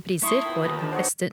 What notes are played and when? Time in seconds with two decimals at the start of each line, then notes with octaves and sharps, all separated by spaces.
0.23 E4 A5 C6 C#6 D#6
0.45 D#3 F3 B3
0.64 D#2 A#3 B4
0.79 D3 D#3 A5
0.93 F#3 C5 C#5 D#5 F#5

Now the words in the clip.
priser for beste